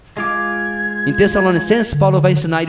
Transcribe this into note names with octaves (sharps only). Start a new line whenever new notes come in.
G#3 F4 D6 G#6
D3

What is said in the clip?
Em Tessalonicenses, Paulo vai ensinar: